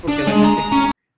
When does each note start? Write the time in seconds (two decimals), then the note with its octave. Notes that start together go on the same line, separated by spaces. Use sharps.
0.08 D4
0.27 G#3
0.44 A#5
0.72 C#4